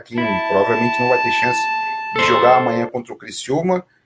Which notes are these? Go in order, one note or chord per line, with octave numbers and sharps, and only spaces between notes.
E4 A5
A4 C5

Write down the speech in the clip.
quem provavelmente não vai ter chance de jogar amanhã contra o Criciúma.